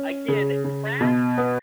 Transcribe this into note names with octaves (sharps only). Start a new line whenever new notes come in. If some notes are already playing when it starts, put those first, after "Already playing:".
Already playing: C#4
C#3
C#3
B2
B3